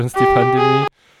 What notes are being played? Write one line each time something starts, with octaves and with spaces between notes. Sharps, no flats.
G4
G#4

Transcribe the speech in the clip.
uns die Pandemie.